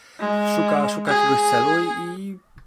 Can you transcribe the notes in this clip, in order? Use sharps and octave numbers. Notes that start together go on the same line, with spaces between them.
G#3
G#4